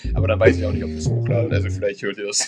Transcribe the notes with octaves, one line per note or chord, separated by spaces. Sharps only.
A1
F#2
F2
D#2
A#2
A2
F#2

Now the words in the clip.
Aber dann weiß ich auch nicht, ob wir es hochladen, also vielleicht hört ihr das